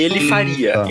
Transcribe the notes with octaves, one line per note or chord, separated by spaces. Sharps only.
G3
D3
C#3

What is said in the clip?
ele faria, Tá.